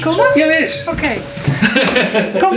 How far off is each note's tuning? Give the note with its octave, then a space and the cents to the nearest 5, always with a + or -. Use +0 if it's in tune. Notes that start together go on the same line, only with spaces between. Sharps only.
C#5 +40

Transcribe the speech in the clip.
komen? Ja, wist. Oké. Kom